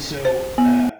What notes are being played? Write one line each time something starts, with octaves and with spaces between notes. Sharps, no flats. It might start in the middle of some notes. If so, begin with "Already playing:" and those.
C5
B3